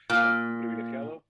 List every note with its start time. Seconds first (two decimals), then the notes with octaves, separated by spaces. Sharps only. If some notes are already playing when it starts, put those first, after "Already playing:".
0.10 A#2